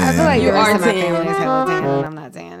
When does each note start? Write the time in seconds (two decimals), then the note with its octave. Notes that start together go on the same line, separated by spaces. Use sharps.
0.16 A#3
0.31 F2
0.51 D3
0.64 G#3
0.81 C5
0.96 C#6
1.11 E4
1.26 G4
1.44 C4
1.66 F#4
1.81 C#3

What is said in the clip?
Like, I feel like You the rest are of my tan. family is hella tan, and I'm not tan.